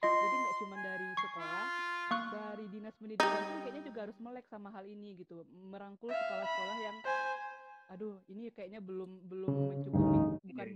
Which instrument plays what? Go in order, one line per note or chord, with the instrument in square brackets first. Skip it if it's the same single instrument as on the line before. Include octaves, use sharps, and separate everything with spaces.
[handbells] F4 D#5 [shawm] C6
[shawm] G#5
[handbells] C#6 C7
[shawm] F4
[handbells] A#3 C#6 F#6
[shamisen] G3 D#4
[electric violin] E5 F5
B5
C5 G#5
[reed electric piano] C#3
[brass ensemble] A1 C#3 D#4 [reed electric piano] D2 G2